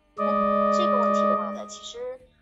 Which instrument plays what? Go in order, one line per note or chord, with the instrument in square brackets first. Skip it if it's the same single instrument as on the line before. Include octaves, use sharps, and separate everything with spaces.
[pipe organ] G#3 D5 D#5